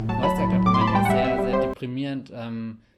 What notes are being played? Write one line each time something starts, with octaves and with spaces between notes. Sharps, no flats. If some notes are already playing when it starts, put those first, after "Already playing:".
Already playing: A2
F#3 A5
F#3 B5
A2
F#3
A2 D6
C6
A2 B5
A5
G3 G5
F#5
G3 E5
C4 E5
G3
G3 C5